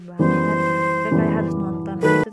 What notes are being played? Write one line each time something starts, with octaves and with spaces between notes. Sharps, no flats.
F#2 E3 G3 B3 C5
F#2 E3 G3 B3
D#3 F#3 A3 B4